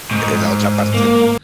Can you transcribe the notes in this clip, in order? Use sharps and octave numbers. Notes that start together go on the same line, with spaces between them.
G#2
A#3